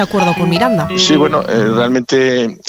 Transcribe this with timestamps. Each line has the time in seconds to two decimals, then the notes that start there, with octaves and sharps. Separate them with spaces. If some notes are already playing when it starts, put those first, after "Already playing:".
0.20 G#5
0.37 F#3
0.56 E5
0.77 F#2
0.90 F#3
1.07 F#3
1.26 B1
1.55 C2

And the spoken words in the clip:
acuerdo con Miranda. Sí, bueno, eh, realmente,